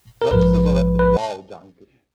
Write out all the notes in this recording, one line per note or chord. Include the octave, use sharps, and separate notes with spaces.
A#4
A#1 G#2 F3 B4
B4